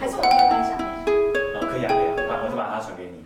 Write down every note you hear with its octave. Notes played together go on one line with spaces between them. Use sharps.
E4 F#5
G5
F#5
E4
E4
G#4
C#5
E4
G#4 G5
C#5